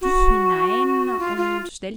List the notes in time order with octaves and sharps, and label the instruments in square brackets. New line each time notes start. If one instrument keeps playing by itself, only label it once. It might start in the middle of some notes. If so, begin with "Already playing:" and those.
[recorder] F#4
F4
F4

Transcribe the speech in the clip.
dich hinein und stell